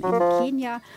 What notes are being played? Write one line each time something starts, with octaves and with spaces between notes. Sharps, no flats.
F#3
A#3
F3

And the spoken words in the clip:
in Kenia,